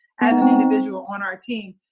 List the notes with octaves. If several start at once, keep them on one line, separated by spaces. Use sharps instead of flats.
B3
D#4
C4